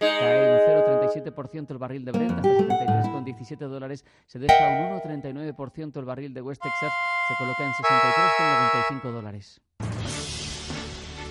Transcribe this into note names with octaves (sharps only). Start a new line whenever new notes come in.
G#3 D#4
A#3
F2
G4
A3
F#5
A2
E4
A#4 D#5 E5 F#5 G5
F5 C6
A#4 E5 G#5 C#6 E6